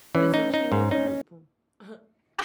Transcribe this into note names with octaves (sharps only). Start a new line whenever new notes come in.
E3 C#4
D#4
D#4
G#2
C#4 D#4